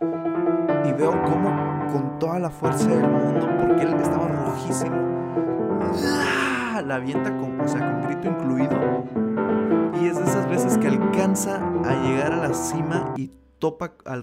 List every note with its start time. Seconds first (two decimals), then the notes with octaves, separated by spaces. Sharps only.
0.01 E3 E4
0.12 E3 E4
0.25 E4
0.34 F3 F4
0.46 E3 E4
0.68 D3 D4
1.01 G2 G3
1.12 E2 E3
1.24 D3
1.35 D3
1.46 D3
1.57 D3
1.69 D3
1.80 D3
2.64 C3
2.69 D3
2.80 A2 A3
2.91 B2 B3
3.02 D3 D4
3.13 D3 D4
3.35 E3 E4
3.47 F3 F4
3.58 F3 F4
3.69 E3 E4
3.80 E3 E4
3.92 D3 D4
4.03 F2 F3
4.25 D3
4.47 C3
4.69 C3 C4
4.80 E3 E4
4.92 F3 F4
5.36 E3 E4
5.47 B2 B3
5.59 A2 A3
5.69 G2 G3
5.81 F2 F3
6.03 B2 B3
7.15 C3 C4
7.59 D3 D4
7.70 D3 D4
7.81 F3 F4
8.04 F3 F4
8.26 E3 E4
8.59 D3 D4
8.71 C3 C4
8.82 B2 B3
9.16 A2 A3
9.37 G2 G3
9.49 A2 A3
9.71 E3 E4
9.93 F3 F4
10.15 D3 D4
10.27 C3 C4
10.56 B2 B3
10.71 A2 A3
10.85 G2 G3
11.01 G2 G3
11.16 G2 G3
11.60 F2 F3
11.75 E2 E3
11.90 C3
12.05 C3
12.28 E2 E3
12.49 E2 E3
12.72 D3
12.94 C3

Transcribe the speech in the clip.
Y veo cómo con toda la fuerza del mundo, porque él estaba rojísimo, ¡ah! la avienta con, o sea, con grito incluido. Y es de esas veces que alcanza a llegar a la cima y topa al